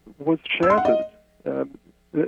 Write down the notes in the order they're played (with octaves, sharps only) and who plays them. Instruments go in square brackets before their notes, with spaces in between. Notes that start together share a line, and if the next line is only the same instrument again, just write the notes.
[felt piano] E6
C6
F#5
D#5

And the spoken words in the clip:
was shattered. Um,